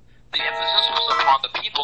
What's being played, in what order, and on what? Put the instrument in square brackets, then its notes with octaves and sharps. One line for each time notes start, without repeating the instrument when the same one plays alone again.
[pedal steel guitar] A#4 E5 G#5
[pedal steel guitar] E4 [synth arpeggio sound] C6 D6 E6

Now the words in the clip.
The emphasis was upon the people.